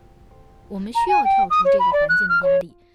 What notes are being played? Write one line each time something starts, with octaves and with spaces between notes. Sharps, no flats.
A#5
G#5
G5
D#6
C#5
B5
D5
F#6
F6
C#5